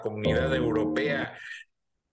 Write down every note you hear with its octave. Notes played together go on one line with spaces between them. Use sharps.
D#2 D#3 A#3 C5
D#3 A#3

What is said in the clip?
comunidad europea,